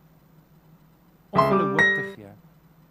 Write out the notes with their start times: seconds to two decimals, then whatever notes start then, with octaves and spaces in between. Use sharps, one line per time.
1.35 C#2 E5 C6
1.51 G3 D6
1.79 A#6